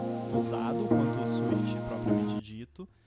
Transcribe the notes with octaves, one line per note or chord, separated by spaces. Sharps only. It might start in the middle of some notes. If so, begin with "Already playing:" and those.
Already playing: A#2 G#3 C4 F4
A#2 A#3 F4
A#2 A#3 D#4
A#2 G#3 D#4
G#2 G#3 D#4